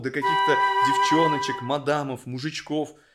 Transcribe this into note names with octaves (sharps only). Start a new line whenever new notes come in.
G4 B5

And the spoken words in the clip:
до каких-то девчоночек, мадамов, мужичков–